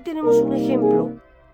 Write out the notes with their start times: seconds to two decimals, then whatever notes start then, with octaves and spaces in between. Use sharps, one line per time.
0.24 C3 G3 A#3 D#4 A#4
0.81 G#4